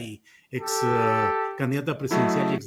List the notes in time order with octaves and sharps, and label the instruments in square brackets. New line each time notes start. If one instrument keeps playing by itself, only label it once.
[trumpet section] G4 A4
[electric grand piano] F#3 A3 E4 [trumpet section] D#5 E5 A5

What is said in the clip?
y ex eh, candidata presidencial y ex